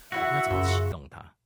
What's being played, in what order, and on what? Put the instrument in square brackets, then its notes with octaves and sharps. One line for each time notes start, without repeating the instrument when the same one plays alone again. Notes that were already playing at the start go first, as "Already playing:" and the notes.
[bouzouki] E3 E4 F#5 [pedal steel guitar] F#4 [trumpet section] E5
[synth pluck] F#2 [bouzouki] C#3 F4